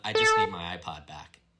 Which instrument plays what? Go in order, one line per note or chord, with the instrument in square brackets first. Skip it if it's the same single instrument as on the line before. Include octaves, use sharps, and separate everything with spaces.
[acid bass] A4